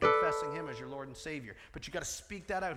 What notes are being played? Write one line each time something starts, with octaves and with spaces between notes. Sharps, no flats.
A4 B4 D5